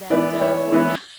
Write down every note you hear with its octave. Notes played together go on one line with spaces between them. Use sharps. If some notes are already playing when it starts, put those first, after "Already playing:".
E3 B3 E4 B4 D5
C#5 E5
E3 B3 E4